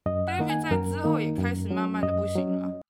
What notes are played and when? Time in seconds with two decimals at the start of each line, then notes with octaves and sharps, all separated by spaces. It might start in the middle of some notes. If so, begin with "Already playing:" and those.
0.06 F#2 D#5
0.28 F#5
0.39 D#3 A#3 D#4
0.50 G#5
0.71 F#2 A#4
1.04 D#3 A#3 D#4
1.38 F#2
1.70 F#3 C#4
2.03 F#2 D#5
2.35 F#3 C#4